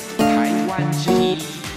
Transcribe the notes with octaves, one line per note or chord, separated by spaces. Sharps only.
A3 D4 D#5 F5
D3
F#3 A#3